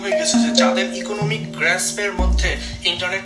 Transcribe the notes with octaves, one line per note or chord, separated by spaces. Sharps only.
D#5
A#3
C5
D#3
A#1